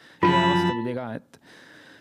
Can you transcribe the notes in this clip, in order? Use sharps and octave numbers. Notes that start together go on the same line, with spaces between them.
F#2 F3 F4 A5 B5